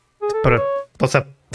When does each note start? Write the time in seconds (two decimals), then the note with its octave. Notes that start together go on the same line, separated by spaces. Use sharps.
0.22 G#4
0.34 A4
0.45 A4
0.57 C#5